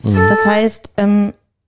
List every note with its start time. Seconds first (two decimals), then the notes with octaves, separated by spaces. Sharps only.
0.15 A4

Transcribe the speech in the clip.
Mhm. Das heißt, ähm,